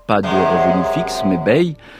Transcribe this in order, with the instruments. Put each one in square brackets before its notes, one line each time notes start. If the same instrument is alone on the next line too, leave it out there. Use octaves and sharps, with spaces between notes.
[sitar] F#2 C3 G#3